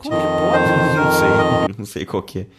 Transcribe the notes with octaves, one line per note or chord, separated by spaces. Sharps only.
F2 D#3 D#5
C5
F2 D#3 A#4
D#5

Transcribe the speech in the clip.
Como que pode isso? Não sei, não sei qual que é.